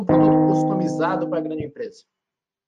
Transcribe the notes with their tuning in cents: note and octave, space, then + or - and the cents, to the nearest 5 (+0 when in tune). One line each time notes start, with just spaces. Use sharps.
D#3 +5 C4 -40